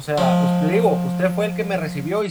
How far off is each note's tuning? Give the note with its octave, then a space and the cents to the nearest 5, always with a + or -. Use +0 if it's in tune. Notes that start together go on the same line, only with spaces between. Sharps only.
F3 +20 G#3 +35